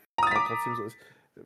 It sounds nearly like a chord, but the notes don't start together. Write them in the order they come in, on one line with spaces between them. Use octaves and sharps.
A#5 D#6 A6 B6 D6